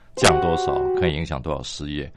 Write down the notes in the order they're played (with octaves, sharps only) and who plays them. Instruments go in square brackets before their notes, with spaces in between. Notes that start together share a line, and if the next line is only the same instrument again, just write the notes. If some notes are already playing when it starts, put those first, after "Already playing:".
[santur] C5
G4
F#4
F#5